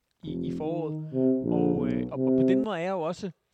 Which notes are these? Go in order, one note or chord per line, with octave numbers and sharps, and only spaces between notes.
F1
D#3
C3
A#1
B1
C3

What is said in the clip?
i, i foråret. Og, øh, og, og på den måde er jeg jo også,